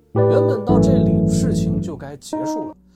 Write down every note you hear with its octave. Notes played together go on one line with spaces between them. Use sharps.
A2 G4 B4 D5
G#1 F#2 E3 A3
D#4